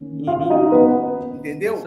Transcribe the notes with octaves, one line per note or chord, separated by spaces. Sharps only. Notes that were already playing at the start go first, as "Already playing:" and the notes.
Already playing: D#3 A#3 C#4
F4 F5
D#4 D#5
B3 B4